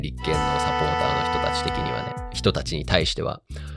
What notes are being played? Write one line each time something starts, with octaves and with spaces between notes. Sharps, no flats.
B3 A4 B5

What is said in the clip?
立憲のサポーターの人たち的にはね。人たちに対しては。